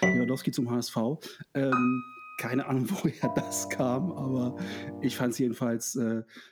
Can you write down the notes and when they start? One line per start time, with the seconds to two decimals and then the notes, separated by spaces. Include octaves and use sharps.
0.03 F#2 B6
1.72 D#6
3.23 G2 A#2 D4 E5 F5 B5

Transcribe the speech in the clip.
Lewandowski zum HSV. Ähm, keine Ahnung, woher das kam, aber ich fand es jedenfalls äh,